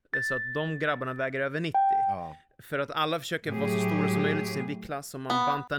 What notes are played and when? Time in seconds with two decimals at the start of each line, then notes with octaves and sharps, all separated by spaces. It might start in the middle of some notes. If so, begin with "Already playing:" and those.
0.14 A6
1.75 G5
3.46 A2 F#3 A3 G4 G#4
5.30 B3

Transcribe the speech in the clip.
Så att de grabbarna väger över 90. Ja. För att alla försöker vara så stora som möjligt i sin viktklass, om man bantar